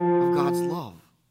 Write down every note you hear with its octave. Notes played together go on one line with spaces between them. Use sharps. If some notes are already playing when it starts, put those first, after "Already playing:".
Already playing: F3